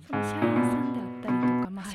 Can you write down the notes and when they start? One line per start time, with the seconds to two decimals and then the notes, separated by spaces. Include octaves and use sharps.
0.13 G#2
0.42 A#2
0.56 B2
1.28 B2
1.43 B2